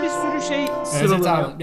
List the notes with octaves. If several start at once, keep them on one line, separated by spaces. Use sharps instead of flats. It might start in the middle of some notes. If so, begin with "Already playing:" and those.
Already playing: D4 F4
C3 E3
F2
C3 E3
F2
C3 E3